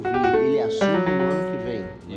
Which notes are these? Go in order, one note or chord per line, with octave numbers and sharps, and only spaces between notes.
F#4
G4
F#4
A3
G3
F#3
F#3
F#3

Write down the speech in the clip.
vi, ele assume no ano que vem, não